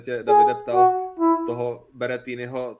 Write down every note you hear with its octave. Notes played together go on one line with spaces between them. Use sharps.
G#4
F#4
E4